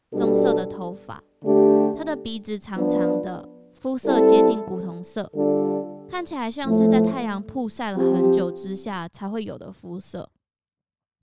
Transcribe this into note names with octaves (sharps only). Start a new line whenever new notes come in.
B2 G3 D4 A4
D3 A3 D4 G4
F3 B3 D4
G3 C4 E4 A4
D3 G3 D4 F4 A4
A2 F3 A3
F3 C4 G4